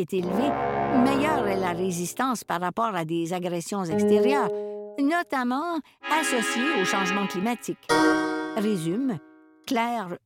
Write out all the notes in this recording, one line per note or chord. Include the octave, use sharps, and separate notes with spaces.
C#2 A#2
G#3
C4 C#4 E4 G#4 C#5 G#5
D#4 F#4 A#4 D#5